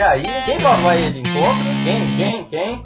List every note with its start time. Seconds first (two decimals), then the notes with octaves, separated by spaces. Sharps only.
0.25 C5 G5
0.59 E3 B4
0.71 C3 F#3
1.25 F3
1.44 C#3 G#3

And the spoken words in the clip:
aí, quem no Havaí ele encontra? Quem? Quem? Quem?